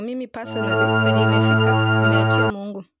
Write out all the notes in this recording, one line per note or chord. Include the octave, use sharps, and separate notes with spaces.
A2 F6